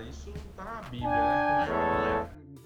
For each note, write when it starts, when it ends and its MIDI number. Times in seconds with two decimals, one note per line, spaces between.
1.03 1.61 62
1.03 1.61 79
1.03 1.61 80
1.65 2.20 40
1.65 2.20 56
1.65 2.20 57
1.65 2.20 69
1.65 2.20 73